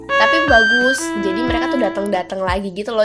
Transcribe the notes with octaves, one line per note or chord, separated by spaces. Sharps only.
C#5
G6
E4